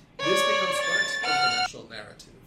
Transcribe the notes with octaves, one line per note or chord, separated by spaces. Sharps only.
C#5 D5
A6
F#5 F6